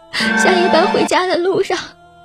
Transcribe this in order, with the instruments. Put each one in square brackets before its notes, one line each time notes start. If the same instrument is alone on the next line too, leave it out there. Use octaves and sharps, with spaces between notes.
[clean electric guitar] G3 A3 [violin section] F4 A#4 D5 F#5 A5